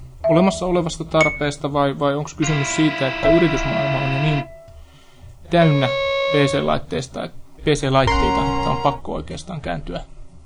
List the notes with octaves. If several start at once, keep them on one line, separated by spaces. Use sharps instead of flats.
E5
C#7
E4 F4
E5
C#5
B1 C#4 A#4 F#5 A#5 C6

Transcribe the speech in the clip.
olemassa olevasta tarpeesta vai, vai onko kysymys siitä, että yritysmaailma on jo niin täynnä PC-laitteista, PC-laitteita, että on pakko oikeastaan kääntyä